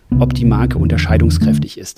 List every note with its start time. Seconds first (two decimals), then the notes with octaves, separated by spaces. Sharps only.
0.12 C2 C3 B3
0.44 C2 C3
0.76 E2 D3
1.09 E2 D3
1.41 D3 A3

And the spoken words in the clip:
ob die Marke unterscheidungskräftig ist.